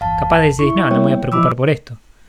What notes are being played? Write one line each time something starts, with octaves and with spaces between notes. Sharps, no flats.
G1 E2 F5 A5
E4 C#6
G3 A#3 B3 C#5 G5
E3 F3 E4 D#5 B5 D6 E6